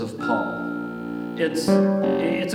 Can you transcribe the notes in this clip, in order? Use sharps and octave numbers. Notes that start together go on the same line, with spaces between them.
A#1 D4 E6 F6
G3 G4 C#5 D5
F#1 C#5 G5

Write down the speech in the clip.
of Paul. It's, it's